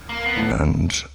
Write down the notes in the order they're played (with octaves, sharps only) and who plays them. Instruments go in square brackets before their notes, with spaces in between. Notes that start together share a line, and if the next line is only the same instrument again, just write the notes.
[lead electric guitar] A#3
B3
[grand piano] A2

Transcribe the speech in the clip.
And